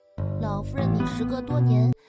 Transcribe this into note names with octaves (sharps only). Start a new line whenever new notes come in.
G1
A1
B3
B2